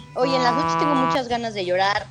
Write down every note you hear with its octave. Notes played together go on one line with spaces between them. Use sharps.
E3